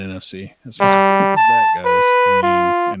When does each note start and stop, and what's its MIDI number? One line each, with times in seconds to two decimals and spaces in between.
0.81 1.33 55
1.36 1.77 81
1.85 2.39 71
2.43 2.92 65